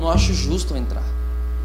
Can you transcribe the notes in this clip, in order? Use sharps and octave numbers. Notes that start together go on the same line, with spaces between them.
F#2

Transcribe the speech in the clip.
Não acho justo eu entrar.